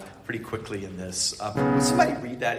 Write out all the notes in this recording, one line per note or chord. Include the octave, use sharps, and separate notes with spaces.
B1 C#3 B3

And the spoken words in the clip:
pretty quickly in this. Um, would somebody read that?